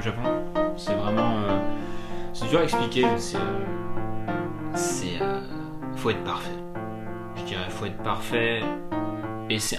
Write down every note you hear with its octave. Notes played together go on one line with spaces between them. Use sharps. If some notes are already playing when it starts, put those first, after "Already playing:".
Already playing: A#2
F3 D#4 D#5
F3 D#4 D#5
F3 D#4 D#5
C5
A2 D4 D5
A2 D4 D5
F3
F3
A2 C4 C5
F3 A#3 A#4
F3 A#3 A#4
A2 G3 G4
F3
A2
D#3 F3 F4
D#3
F3 F4
C3
C3 G3 G4
D#3
C3
F3
F3
A2
F3
F3
A2
A2
F3 D#4
F3 D4
A2 D#4
A2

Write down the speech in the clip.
Japon. C'est vraiment. Euh, c'est dur à expliquer, mais c'est. Euh, c'est. Euh, faut être parfait. Je dirais, faut être parfait. Et c'est